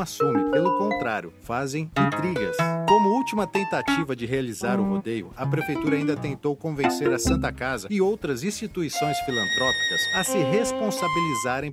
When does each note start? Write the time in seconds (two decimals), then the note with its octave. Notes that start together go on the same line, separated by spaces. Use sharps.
0.20 A#4
0.35 D4
0.53 C5
0.65 B5
0.91 F5
1.96 C#3
2.12 G#2
2.36 B4
2.59 E3
2.88 A#5
3.55 A5
3.88 C#4
4.62 G3
5.44 C#3
5.61 G5
5.75 E4
5.87 C#4
6.01 D4
6.16 B1
6.84 C4 F4 D#5 F5 F#5 A5
7.05 F4 A#4
7.25 C#2 C4 E6
8.94 F5
9.32 A#6
10.28 C4
10.99 C6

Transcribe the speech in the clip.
assume, pelo contrário, fazem intrigas. Como última tentativa de realizar o rodeio, a prefeitura ainda tentou convencer a Santa Casa e outras instituições filantrópicas a se responsabilizarem